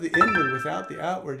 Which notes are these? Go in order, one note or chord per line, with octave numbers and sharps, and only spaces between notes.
A6
E6
D7
G6